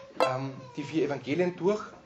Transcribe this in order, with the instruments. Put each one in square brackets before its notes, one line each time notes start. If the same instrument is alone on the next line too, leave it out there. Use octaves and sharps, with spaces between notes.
[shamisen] C5 E5